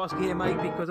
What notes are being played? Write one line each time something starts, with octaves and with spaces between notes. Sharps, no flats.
D#1 D#3 D6
B2 E3 A#3 A4
D#5 G#5